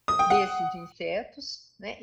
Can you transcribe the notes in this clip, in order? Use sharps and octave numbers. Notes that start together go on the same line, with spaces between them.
D#6
G5
F#5